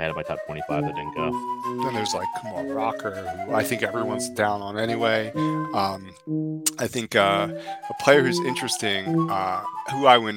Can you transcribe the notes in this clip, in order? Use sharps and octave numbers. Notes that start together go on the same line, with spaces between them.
C5
D5
D#5
E5
F#5
D3 F#5
G#5
A#5
B5
B2 C6
B5
B5
B2 C6
A#5
G#5
A5
A#5
F#5
E5
C#3 D#5
C#5
D5
D#5
E5
E5
F#5
F5
C#3 D#5
D#5
E5
E5
B2
C#3 F5
F5
D#5
D5
D#3 C5
D#3
E3
C#5
D5
G5
G#5
G#5
F3 A5
B5
A5
G5
F#5
F5
E5
E3 G5
C#6
D6
D#6
D6
B5
A5
G#5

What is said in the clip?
had in my top twenty five that didn't go. Then there's like Kumar Rocker, who I think everyone's down on anyway. Um, I think uh, a player who's interesting, uh, who I wouldn't